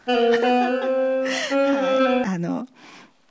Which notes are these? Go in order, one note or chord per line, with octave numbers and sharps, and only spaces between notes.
B3
A#3
B3
C4
C#4
C#4
C4
C4
B3